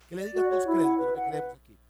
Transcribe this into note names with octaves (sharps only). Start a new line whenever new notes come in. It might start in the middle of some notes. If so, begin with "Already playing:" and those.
D5
F#4
C#5
E4
F#5
B4
F#5
B4